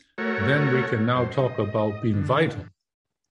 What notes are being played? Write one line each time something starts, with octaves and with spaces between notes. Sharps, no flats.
A3 F#4 A#4 C#5
F#2 C5
D#5
D3